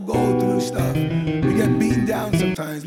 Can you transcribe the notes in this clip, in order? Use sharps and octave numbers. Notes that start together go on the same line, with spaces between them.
B2 D#4 G4 B4 F#5
C3
D#3
E3
D#3
C3 C4 D#4 G4
A2
B2
B2
E3
F#3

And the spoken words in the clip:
go through stuff. We get beaten down sometimes.